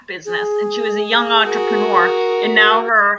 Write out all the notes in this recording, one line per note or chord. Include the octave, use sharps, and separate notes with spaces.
G#4
F#4 A#4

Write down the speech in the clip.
business and she was a young entrepreneur. And now her